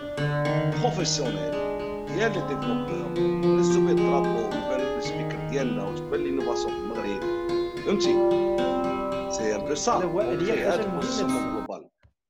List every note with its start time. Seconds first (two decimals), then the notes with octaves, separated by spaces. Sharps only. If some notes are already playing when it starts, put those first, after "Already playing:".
Already playing: D4
0.17 D3
0.45 D#3
0.72 D#3
0.99 D4
1.25 D4
1.52 G#3
1.79 G#3
2.07 D3
2.35 C4
2.62 B3
2.88 F3
3.16 F3
3.43 F3
3.70 G4
3.97 G#3
4.24 G4
4.51 D4
4.79 G#4
5.05 D#3
5.33 D#3
5.59 B3
5.87 F4
6.14 F4
6.40 G#4
6.68 G#4
6.95 B4
7.22 F4
7.49 F4
7.77 F4
8.04 G3
8.31 G3
8.58 C4
8.84 G3
9.12 G3
9.39 G3
9.66 G3
9.92 F4
10.21 C3
10.47 G3
10.75 C4
11.02 C4
11.29 D#4